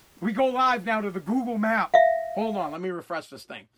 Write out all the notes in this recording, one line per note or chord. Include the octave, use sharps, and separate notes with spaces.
E5 F5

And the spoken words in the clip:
we go live now to the Google map. Hold on, let me refresh this thing.